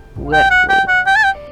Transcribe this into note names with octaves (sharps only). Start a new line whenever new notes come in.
G5
F#5
G5
F#5
G5
A5
G5